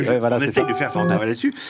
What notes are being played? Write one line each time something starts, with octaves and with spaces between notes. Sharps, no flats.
G4 F#5 D6
F3 C#6 G#6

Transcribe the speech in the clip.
ouais, voilà, on essaye ça. de faire, enfin, on travaille là-dessus.